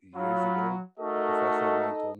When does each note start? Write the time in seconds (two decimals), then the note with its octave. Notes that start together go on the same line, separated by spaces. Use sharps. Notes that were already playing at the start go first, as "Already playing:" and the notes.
0.15 F#3 F4 F5 B5
0.99 A3 D#4 F#4 A4 A#4 D#5